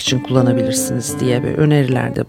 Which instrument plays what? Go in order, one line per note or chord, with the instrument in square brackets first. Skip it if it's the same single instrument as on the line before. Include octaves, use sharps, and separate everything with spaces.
[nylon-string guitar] D4
C4
D3
D3
D4
C#4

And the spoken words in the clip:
için kullanabilirsiniz diye bir önerilerde